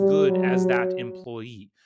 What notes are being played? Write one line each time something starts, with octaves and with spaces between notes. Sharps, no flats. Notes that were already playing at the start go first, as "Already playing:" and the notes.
Already playing: G3
F#3